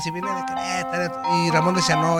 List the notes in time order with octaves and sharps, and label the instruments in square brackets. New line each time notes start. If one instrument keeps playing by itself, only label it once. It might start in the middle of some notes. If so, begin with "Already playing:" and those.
Already playing: [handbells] G5 A#5
[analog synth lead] C4
[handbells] F5 G#5
G5 A#5
[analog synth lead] A#3
C4
C4
[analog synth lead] C4 [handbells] F5 G#5